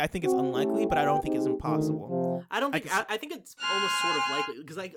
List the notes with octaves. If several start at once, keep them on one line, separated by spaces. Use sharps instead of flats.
C4 F#4
A3 C#4 E4 G4
D2 A#2 B3 G4 G5
G#3 C4 D#4 G4
D2 D#3
C3 F3
G#5 C6 F6 F#6